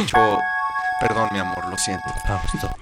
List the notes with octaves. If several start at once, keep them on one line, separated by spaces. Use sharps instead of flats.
F#5 A5 C#6 G#6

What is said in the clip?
hecho, perdón, mi amor, lo siento. Fausto,